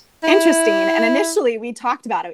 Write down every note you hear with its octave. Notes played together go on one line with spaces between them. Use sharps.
E4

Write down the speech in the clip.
interesting. And initially we talked about it.